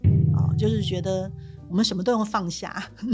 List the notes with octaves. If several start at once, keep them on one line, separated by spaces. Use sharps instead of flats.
F#2 A2 C3 D#3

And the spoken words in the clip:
哦，就是觉得我们什么都用放下，